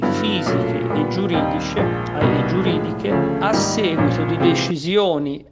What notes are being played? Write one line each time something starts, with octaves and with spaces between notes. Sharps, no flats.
G2 D3 F#3 B3 E4
B1 A#2 F#3 A3 C#4
A#2 G3 B3
D#2 D#3 G3 C4 D#4
A#1 A#2 F3 G#3
C2 B2 G3 A#3 D#4
A2 F3 G#3
D2 C#3 F3 A3 C#4
G#2 D#3 G3 A#3 D#4
A#1 A#2 F3 A#3 C#4
C3 E3 G#3 C4 F4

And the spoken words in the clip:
fisiche e giuridiche e giuridiche a seguito di decisioni